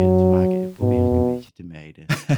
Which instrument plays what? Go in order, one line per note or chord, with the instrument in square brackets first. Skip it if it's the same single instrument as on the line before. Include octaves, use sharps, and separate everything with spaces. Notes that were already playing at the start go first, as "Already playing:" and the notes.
Already playing: [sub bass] F#2 [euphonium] F#3
[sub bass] G#2 [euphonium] B2
[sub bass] F#2
F2